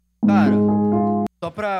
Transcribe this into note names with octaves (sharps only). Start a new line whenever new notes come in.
G#2
G#3
G#4
F4